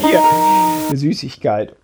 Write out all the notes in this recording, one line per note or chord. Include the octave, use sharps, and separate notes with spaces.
D#4
A#4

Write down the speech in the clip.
Hier, eine Süßigkeit.